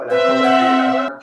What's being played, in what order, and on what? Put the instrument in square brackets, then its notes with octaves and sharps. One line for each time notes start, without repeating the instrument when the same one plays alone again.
[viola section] C4 E5 [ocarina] B4
[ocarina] F#5